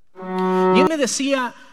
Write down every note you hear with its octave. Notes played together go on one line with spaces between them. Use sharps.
F#3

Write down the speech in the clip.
Y él me decía,